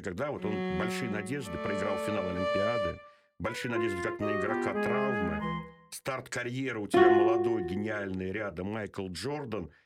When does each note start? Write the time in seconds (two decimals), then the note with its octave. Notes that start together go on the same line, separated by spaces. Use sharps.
0.41 F#3
1.42 A3 D5
2.36 D5
3.45 B4
3.74 F4
4.21 F#4 G4 D#5
4.47 B3 F4 G4
4.74 G#3 G#4
5.41 C#2 E3 A#5 C6
6.94 F4 F#4